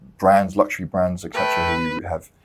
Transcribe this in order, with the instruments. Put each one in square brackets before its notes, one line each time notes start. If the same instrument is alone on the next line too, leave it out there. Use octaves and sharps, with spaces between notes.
[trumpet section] A3 A4 G5 [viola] B4